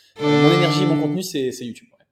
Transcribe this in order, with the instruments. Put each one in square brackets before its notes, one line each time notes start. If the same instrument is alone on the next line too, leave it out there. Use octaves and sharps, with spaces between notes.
[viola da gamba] D3 D4 A4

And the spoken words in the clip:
mon énergie et mon contenu, c'est YouTube.